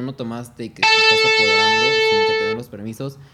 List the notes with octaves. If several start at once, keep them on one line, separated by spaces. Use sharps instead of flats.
A4 A5